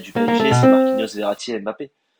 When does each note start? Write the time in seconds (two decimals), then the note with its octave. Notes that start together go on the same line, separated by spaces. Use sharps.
0.16 A#3
0.28 A#3
0.40 A3
0.51 B2
0.63 C4